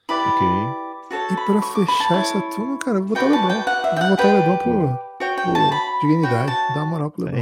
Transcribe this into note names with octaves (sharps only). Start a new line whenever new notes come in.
E4 G4 B4 D5 B5
F#4 A4 C#5 A5
B5
C#6
D6
B5
A5
E4 A4 C#5
F#4 B4 D5 G5
A5
G5
F#5
E5
G5
F#5
G4 B4 D5 G5
F#4 C#5 G5
G5
A5
B5
F#4 C#5 G5
A5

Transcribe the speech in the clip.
Ok. E pra fechar essa turma, cara, eu vou botar o LeBron. Eu Vou botar o LeBron por, por dignidade. Dá uma moral pro LeBron.